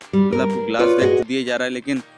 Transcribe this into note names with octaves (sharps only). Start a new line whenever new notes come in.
G3
A#4
F4 B4 C#5 D5
F#4 G#4 D#5